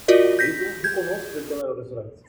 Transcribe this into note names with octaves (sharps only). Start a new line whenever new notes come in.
F4 F#4 A#4 D5 D#5
G6 A#6 B6
G6 G#6